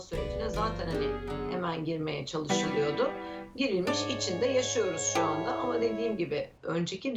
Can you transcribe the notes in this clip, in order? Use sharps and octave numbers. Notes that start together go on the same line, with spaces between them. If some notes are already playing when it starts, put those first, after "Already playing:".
D1 B1 B3 G#4 B4 D5
F#1 E3 F4 A#4 C5
B2 A#3 C#4 D4 G4 G#4
D3 F#3
E3 G3 B3
G#2 D4 C#5 D5
E4 G4 A4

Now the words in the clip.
sürecine zaten hani hemen girmeye çalışılıyordu. Girilmiş içinde yaşıyoruz şu anda ama dediğim gibi önceki